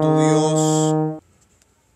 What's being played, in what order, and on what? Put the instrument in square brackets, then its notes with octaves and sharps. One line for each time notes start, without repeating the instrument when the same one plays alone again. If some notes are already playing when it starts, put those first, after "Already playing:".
Already playing: [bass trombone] D#3
D#3